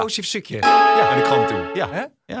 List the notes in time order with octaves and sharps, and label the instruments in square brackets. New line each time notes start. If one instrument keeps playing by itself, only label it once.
[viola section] C#4 A4 [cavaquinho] G#4 E5 G#5